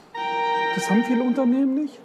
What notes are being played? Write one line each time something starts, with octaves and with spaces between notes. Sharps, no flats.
A#4 G5 A#5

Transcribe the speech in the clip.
Das haben viele Unternehmen nicht.